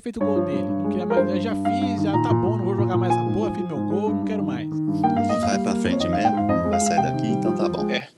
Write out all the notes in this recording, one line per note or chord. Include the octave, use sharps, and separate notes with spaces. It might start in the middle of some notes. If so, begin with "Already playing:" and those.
G2 C#5
F3
G2
G2
G#3
G#3
A#4
G2 C5
G2
G2
G2 F5
G2 F5
D#3
A#2 A#5
A#2
A#2
A#2
A#2
A#2
F3 G#5
G#2
F3
F3
G#2
G#3
G2
G2
D#3
D#3
D#3
G2
A#3 G5
A#3 F5
D#5
A#3
F5
G3
A#3
F2
C#5
D#3 D#5
G#2 F5
G5
G#2 F5
F2 D#5
G#3
F5
G#3
F5
C3 G5
D#3
G3
F3
F3
G#3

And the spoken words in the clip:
feito o gol dele. Não queria mais, já, já fiz, já tá bom, não vou jogar mais essa porra, fiz meu gol, não quero mais. Não vai pra frente mesmo, não vai sair daqui, então tá bom. É,